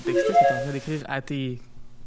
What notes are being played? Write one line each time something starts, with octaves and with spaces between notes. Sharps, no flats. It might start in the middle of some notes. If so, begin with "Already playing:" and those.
F4
C#5
A4
F5
C#5